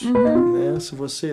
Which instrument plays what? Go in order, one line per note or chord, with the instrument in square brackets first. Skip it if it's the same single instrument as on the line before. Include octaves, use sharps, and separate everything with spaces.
[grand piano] B4
D#4
F4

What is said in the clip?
Uhum. Né? Se você